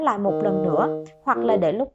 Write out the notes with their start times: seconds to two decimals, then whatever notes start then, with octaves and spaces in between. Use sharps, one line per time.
0.28 D#3
1.35 A#2
1.48 G2